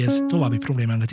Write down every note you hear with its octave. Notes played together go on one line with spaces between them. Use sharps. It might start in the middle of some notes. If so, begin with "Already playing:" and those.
C#4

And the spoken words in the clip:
ez további problémákat